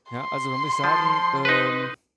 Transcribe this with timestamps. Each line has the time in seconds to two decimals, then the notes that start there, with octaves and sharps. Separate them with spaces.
0.12 C6
0.84 F3
1.45 D#4 B4